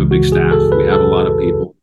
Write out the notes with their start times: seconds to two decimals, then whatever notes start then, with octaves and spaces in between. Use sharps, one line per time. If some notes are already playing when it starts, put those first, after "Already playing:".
Already playing: C#2 C#3 E3 G#3
0.11 F#4
0.32 G#4
0.51 A4
0.72 B4
0.92 A4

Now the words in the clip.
a big staff. We have a lot of people.